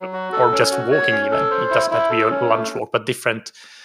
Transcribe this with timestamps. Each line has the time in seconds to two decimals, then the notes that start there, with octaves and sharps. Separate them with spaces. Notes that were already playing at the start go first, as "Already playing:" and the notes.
Already playing: F#3
0.13 F#4
0.33 A4
0.52 C#4
0.71 F#4
0.92 C#5
1.12 C#4
1.31 A4
1.51 C5
1.70 E4
1.91 E4
2.10 A4
2.30 C#4
2.49 A3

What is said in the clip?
or just walking even. It doesn't have to be a lunge walk, but different